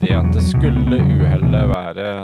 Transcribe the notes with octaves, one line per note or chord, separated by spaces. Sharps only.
F#3
E2 B2 E3
F#3
F#3
C#2 B2
A#3
B3
B3
E2 C#3 F#3
D#3
C#2 B2 E3